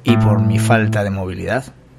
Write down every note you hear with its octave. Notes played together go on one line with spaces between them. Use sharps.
A2